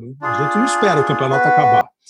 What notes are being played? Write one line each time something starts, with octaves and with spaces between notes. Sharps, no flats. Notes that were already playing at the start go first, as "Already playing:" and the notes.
D4 F4 G#4
B3 F#4 B4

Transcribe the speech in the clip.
Né? A gente não espera o campeonato acabar.